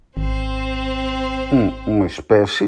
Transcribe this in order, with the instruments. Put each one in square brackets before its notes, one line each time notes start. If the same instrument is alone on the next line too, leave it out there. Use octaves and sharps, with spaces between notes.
[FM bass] G#1 [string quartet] C4 C5